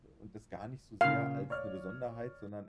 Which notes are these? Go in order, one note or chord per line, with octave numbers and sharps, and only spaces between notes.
A#2 C#3 F5
C#5 D5 F6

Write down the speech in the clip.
und das gar nicht so sehr als eine Besonderheit, sondern